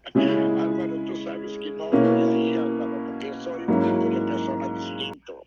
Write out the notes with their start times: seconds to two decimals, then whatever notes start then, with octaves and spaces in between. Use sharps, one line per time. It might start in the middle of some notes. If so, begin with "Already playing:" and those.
0.15 C#3 G#3 C#4 E4 G#4
1.92 B2 A#3 C#4 E4
3.68 G#2 F#3 A#3 C#4 E4